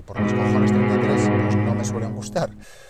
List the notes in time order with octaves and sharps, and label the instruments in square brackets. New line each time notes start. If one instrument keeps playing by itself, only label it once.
[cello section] G#2 B2